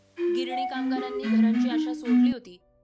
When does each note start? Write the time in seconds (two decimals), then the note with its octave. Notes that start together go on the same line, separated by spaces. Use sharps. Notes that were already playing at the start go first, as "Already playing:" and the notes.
0.18 F4
0.49 F#5
0.74 C4
0.97 G#4
1.23 A3
1.53 B3
1.70 D#4
2.06 B3